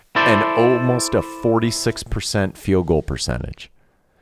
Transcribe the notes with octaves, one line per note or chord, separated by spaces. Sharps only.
E4 A4 C5 D5